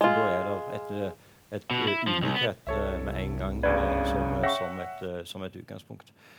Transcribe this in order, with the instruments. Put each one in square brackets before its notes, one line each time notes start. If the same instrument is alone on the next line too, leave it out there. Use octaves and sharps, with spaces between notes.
[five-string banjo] G#3 F4
[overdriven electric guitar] B2
E4
F3
C2
B3
[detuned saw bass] C2 [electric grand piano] A4 C#5 E5
[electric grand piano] G1 D2 B4 [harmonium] C#3 [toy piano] D5
[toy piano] C#5 G5 C#6 [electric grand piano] E5 F#5 A#6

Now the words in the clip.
For da er det et, et et ulikhet eh, med en gang som, som, et, som, et, utgangspunkt.